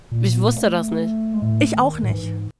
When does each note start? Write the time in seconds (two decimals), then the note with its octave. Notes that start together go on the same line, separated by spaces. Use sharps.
0.11 A#2 A#3
0.33 B3
0.45 A#3
0.54 A3
1.33 G#3
1.42 A2 A3
1.76 D#3
2.03 A2
2.08 G#2 E3